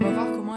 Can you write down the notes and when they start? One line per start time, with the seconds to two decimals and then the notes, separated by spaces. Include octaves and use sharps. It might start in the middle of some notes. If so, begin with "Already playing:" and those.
0.01 A3
0.05 E4
0.09 B3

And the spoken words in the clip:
va voir comment